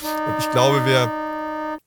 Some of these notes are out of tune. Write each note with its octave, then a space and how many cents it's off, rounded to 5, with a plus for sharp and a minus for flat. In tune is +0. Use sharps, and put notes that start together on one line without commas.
D#4 -20 D5 -10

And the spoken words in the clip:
Und ich glaube, wir